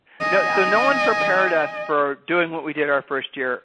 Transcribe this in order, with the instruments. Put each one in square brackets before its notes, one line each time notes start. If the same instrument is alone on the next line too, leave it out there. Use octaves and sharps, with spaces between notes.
[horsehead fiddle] D#5 G#5